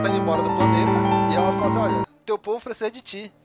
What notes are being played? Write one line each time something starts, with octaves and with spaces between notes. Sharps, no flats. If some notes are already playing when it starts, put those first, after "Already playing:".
Already playing: A2 D#5
G3 G5
G3 A#5
A5
A2 A#5
G3 A5
G5
G3 A5
G3 G5
C6
A2 A#5
G3 A#5